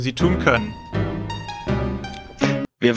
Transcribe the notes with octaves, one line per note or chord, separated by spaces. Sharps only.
D#2 C#3 E3 G3 B3
A#5
G#1 G#2 E3 G3
A#5
G#5
C#2 B2 G3
G5
C#3 G#3 C#4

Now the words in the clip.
sie tun können. Wir